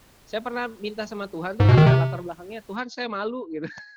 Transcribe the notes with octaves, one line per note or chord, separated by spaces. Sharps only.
G#2
B2
D#3
C3